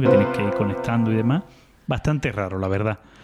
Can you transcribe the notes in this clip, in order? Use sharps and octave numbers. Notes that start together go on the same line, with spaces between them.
C3 B3 C4 F4 B4 C5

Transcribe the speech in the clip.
Que tienes que ir conectando y demás. Bastante raro, la verdad.